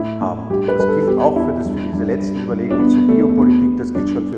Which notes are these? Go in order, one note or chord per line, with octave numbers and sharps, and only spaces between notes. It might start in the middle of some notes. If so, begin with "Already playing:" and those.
Already playing: A2 E4
A2
G2 G4
B4
G2 B4
A4
A4
E2 G4
E2 E4
G2
G2
G2
G2
D4
E2 B3
E2 A3
A3
E2 B3
E2
G2 D4